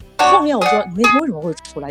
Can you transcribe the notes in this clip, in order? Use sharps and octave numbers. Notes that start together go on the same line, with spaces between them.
D4 F#4 C#5
G#4 D5 F#5
G#4